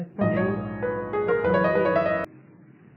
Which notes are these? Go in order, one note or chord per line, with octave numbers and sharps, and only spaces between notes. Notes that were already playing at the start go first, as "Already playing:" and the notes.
A#1 G#2 F#3 D#5
C#5
B4
G#4
A#4
F#1 F#2 E3 B4
C#5
D#5
B4
C#5
E5
D#5